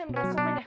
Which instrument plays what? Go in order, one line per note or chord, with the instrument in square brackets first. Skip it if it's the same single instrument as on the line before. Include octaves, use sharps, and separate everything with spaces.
[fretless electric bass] B2
[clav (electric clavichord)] C#4
[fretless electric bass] F#3
[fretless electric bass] B2 [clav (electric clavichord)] D4